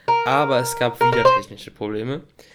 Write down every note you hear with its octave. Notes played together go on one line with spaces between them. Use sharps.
A#4
A#4
A#4
C5